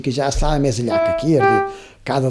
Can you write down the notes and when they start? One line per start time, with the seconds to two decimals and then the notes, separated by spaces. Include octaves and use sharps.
0.91 E4
1.40 G4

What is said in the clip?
que ja estava més allà que aquí. És dir, cada